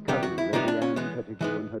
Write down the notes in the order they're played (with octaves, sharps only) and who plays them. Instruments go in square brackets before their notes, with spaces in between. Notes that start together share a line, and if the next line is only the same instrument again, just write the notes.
[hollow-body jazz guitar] C3 D#3 G3 B3 G4
F#4
E4
C3 D#3 G3 B3 D#4
D4
C#4
E3 G#3 B3
E3 G#3 B3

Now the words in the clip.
cousin, Lady Anne Pettigrew, and her